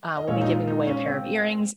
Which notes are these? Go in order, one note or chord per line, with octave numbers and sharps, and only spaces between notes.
D#5
A#1 A#2 G#3 C#5
D#4
F4
D#4
C#4
C4